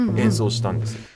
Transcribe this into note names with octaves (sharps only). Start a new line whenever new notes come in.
A2
A2
A#2
A2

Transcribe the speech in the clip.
演奏したんです、